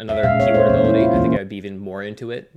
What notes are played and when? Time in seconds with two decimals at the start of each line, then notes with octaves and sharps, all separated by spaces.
0.09 E5
0.23 A#2 G#3 C#4 F5
0.39 C#5
0.54 C5
0.69 E3 A#3 C#4
0.85 E4
1.00 F4
1.14 E3 A#3 C#4